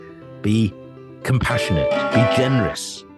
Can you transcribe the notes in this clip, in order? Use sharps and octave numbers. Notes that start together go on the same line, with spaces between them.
A4 D5
G#3 A#3 C#4
A3 C4 B4 D#5 E5 G5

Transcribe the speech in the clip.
be compassionate, be generous